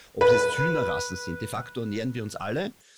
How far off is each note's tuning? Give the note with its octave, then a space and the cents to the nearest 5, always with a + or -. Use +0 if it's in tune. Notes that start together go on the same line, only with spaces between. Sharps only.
B4 -15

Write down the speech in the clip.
Ob es jetzt Hühnerrassen sind. De facto ernähren wir uns alle